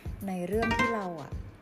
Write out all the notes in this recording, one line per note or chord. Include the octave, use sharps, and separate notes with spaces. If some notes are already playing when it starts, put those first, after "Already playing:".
G4
A#4
C5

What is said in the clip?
ในเรื่องที่เราอะ